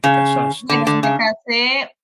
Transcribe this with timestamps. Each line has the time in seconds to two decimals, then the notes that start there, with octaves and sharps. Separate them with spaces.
0.04 C#3
0.69 D3
0.87 D3
1.03 C#3